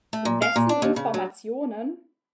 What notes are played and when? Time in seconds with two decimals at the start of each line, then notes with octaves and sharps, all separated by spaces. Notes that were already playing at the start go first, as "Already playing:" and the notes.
0.13 A3
0.25 A#2
0.42 F5
0.56 A#2
0.69 D4
0.82 D#2
0.96 C#3
1.14 F#3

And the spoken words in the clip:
wessen Informationen